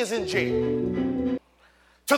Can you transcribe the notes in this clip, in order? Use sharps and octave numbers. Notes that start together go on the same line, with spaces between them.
F#4
B2
A4
D4
F#3
C4
B3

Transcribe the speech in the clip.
is in jail. To